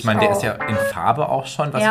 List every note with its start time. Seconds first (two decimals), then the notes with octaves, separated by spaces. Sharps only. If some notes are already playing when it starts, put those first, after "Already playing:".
0.14 E2
0.60 D3 C4
0.73 C#5